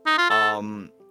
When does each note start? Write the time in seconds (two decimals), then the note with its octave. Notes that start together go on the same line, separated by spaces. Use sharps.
0.06 D#4
0.18 F4
0.30 A4